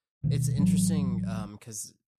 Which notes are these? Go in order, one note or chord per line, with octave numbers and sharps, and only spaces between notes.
D2 B2 D#3
A1 E3 F#3